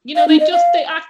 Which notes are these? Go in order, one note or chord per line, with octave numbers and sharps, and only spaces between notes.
F5
D#4
D#5
F5